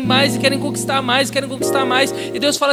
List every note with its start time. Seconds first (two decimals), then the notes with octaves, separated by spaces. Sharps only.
0.04 A#2 G3 A3 B3 D#4 F4
1.60 D4 F4 G4 A#4 C#5 D#5